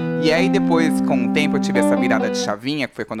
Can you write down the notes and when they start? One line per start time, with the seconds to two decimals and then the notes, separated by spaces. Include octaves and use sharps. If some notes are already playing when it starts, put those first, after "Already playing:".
Already playing: E3 B3
0.36 F3 C4
0.82 G3
1.75 D4
1.97 C4
2.20 B3